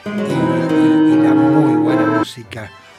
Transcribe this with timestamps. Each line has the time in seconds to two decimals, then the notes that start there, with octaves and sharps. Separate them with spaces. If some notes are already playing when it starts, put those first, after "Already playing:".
0.06 G#3
0.18 F#3
0.30 E3 F#3 C4 D#4
0.69 D#3
1.07 C#3 F#3 C#4
1.85 F#3 C4 E4 A4 C5